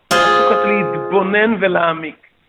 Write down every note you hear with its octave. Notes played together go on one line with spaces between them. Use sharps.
F4 G#4 C5